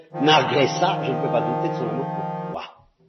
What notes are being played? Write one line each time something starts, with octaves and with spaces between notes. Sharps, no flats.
D#3 F3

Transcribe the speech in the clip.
malgré ça, je ne peux pas douter de son amour pour moi.